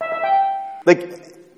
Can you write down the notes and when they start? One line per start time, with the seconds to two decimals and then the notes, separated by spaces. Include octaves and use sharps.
0.01 E5
0.12 E5
0.23 G5